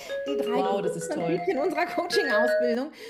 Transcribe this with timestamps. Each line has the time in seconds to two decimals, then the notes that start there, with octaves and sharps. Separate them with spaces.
0.09 C#5
0.28 G#4
0.47 G#4
0.65 B4
0.84 B4
1.01 B4
1.20 F5
1.38 F5
1.57 F5
1.75 F5
1.93 F5
2.12 A#4 G#6
2.24 A#6
2.30 D#5 G#6
2.48 D#5 F#6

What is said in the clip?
die drei wow, in unserer Coaching-Ausbildung.